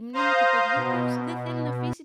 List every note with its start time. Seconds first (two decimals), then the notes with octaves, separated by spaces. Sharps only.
0.13 C5 F5 A#5 C6 D#6 G6
0.76 B2